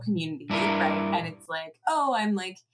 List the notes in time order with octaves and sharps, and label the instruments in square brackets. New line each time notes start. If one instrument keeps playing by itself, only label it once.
[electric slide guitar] G2 D4 E4 A#4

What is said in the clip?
community, right? And it's like, oh, I'm like,